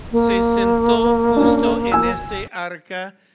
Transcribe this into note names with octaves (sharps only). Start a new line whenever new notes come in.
A#3
C#4 D4
G#5 E6